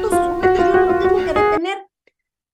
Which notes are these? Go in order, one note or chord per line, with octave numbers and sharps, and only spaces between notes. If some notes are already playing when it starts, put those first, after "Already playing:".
Already playing: F#4
F4
F#4
F4
F#4
F4
F#4
G#4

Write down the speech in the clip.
todos sus juguetes, yo ahora lo tengo que detener.